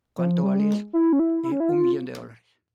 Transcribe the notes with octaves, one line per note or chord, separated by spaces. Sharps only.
F3
G3
G#3
E4
C#4
E4
E4
C#4
E4
F4